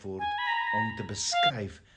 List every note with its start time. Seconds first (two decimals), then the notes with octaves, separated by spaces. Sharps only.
0.19 G#5
0.38 B5
0.47 A#5
1.32 F5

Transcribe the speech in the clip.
word om te beskryf